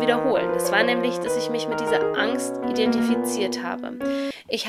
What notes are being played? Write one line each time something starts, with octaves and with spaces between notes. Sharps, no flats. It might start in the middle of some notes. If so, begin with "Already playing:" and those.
Already playing: D#3
B4
F3 A#4
B4
C#5
C#5
D#3 B4
A#4
A#4
G#4
B2 C#4
B3
B3
A#3
A#3
A#2 B3
C#4